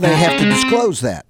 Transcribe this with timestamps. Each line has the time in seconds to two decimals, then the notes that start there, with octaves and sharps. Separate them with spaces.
0.04 D#3
0.16 G#4
0.27 C#4
0.39 G#3
0.50 C4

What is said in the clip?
they have to disclose that.